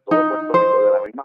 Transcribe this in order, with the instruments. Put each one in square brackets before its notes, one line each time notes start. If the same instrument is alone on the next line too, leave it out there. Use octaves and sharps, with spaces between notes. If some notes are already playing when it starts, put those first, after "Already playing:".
[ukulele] D#4
C5